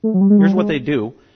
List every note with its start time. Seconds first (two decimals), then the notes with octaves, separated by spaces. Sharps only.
0.04 A3
0.14 F#3
0.21 G3
0.30 G#3
0.39 G3
0.56 G#3